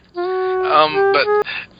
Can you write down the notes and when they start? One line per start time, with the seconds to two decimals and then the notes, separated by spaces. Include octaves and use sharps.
0.16 F4
0.27 F#4
0.91 G4
1.23 G#4